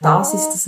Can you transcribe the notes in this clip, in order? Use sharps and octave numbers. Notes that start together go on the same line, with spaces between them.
D#3 G#3
C4
C#4
D#4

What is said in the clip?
das ist das